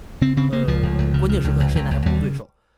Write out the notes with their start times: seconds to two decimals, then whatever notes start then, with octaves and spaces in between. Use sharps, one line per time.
0.21 C#3 C4
0.37 C#3 C4
0.52 C#3 A#3
0.68 C#2 F3
0.83 C#2
0.99 C#2
1.14 C#3
1.29 C#3
1.44 C#2
1.60 C#2
1.75 C#2
1.91 C#2
2.06 D#2 G3
2.21 C#3